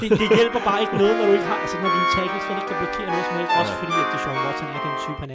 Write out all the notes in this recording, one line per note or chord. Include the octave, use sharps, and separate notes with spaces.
A#3 D#4 F#4 C6
G#3 B3 D4 G4
G#3 C#4 F4
B3 D#4 G4
G#3 C4 F4 C#6
G3 A#3 D#4 G4
B3 D4 G4
B3 D#4 F#4 G#5
G#3 C4 F4 A5
G#3 C4 D#4 F#4 D6
A#3 D#4 F#4 C#6
A3 C4 D#4 G4 C6